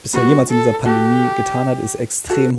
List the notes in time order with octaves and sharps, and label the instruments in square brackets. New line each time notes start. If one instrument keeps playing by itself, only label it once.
[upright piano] G3 B3 [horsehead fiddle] F#4
[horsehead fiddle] A4
[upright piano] F#4 A4 [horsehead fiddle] G4
[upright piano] F#4 A4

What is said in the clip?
bisher jemals in dieser Pandemie getan hat, ist extrem